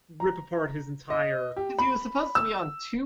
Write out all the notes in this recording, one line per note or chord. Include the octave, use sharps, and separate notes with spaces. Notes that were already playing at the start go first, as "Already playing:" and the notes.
A#5
D#5
G4
B5
E6